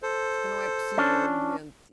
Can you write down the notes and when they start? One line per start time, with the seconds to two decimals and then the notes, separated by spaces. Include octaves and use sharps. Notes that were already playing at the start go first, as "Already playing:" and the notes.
0.03 A4 C5
0.97 C#4 D4